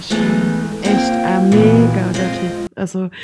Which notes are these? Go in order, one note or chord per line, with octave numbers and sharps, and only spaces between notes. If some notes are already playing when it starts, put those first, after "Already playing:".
E3 G#3 A3 B3 D#4
A#3 C4 F4 G5
A#2 E3 F#3 B3
G#3 C4 F4 D#5